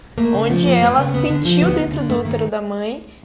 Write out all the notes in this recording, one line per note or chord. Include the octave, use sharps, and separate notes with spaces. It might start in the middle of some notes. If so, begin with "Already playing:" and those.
A3 A#3
C#3
F3
F#2 A#3
A3 B3
C#3 B3
D2 B3
D3
F3
D2 B3
D2
D3
G2 A3
D#3 A#3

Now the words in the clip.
onde ela sentiu dentro do útero da mãe